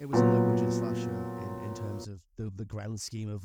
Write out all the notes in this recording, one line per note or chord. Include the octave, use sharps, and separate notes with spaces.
A#2 F#3 B3